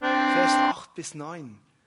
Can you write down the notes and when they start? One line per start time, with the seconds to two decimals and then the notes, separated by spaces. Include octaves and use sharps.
0.02 C4 D4